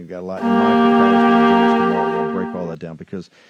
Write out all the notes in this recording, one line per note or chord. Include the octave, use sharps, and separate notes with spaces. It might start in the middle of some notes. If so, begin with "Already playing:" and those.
A#3 G4